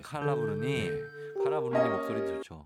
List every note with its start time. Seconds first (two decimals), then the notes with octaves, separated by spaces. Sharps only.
0.21 D3 A4 G6
1.36 G4 A#4
1.71 A#3 C#4 D#5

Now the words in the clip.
칼라 브루니. 네. 칼라 브루니 목소리도 좋죠.